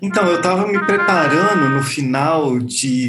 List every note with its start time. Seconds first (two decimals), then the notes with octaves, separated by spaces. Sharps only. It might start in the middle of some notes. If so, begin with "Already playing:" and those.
0.11 F4
0.29 D#4
0.75 F4
0.82 D#4
0.98 F4
1.15 D#4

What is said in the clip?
Então, eu estava me preparando no final de,